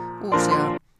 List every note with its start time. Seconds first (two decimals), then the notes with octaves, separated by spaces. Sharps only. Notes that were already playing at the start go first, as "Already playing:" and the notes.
Already playing: A#2 F3 A#5
0.32 A#2 F3 D4 A#4 D5 C6
0.51 C6